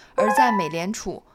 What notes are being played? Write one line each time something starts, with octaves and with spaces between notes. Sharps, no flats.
C5
G#5
A5
B5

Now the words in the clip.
而在美联储。